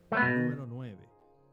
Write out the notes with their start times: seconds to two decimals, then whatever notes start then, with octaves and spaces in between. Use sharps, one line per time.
0.12 A3
0.17 B3
0.22 B2